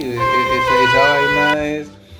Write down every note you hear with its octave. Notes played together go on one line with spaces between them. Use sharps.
C5
B4
B4